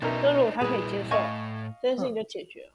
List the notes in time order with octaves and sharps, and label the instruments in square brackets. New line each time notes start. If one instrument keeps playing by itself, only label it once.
[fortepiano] B1 A#4 E5 [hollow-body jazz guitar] B2 [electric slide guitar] D4 D#4
[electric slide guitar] A#2 G3 E4 [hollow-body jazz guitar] G#4 B4
[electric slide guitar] A2 [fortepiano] D#5 F5 C#6 [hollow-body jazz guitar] G#5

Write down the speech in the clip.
嗯”那如果他可以接受，这件事情就解决了。